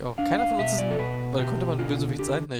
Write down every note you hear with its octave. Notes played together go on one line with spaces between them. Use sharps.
D4 F5
F5
B2 E5
D5
A4
B2 B4
B2 G4
D3 F4
D3 G4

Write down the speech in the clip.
ich auch. Keiner von uns ist ein, weil konnte man ein Bösewicht sein? Ne,